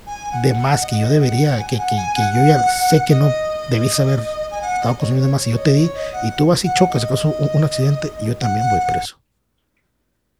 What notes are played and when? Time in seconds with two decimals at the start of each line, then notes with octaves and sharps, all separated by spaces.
0.06 G#5
0.32 F#5
0.57 F#5
0.82 D#5
0.90 F#5
0.98 D#5
1.20 F#5
1.58 G#5
1.70 G#5
1.78 F#5
1.96 G#5
2.15 F#5
3.10 D#5
4.51 G#5
4.62 F#5
4.81 D#5
4.99 C#5
5.19 C#5
5.37 C#5
5.56 D#5
5.75 C#5
5.95 D#5
6.13 F#5
6.64 F#5
6.89 D#5
8.41 F#5
8.60 F#5
8.80 F#5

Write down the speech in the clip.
de más que yo debería, que, que, que yo ya sé que no debiste haber estado consumiendo más y yo te di, y tú vas y chocas, acaso un, un accidente, y yo también voy preso.